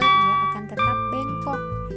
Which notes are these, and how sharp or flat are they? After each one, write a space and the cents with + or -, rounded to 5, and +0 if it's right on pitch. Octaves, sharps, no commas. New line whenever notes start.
D6 -45
D6 +15